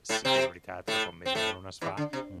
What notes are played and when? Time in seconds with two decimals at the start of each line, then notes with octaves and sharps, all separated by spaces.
0.09 A2 A3
0.25 C3 C4
0.87 A2 A3
1.25 C4
1.35 A2 A3
1.81 E2 E3
1.97 D3
2.13 C3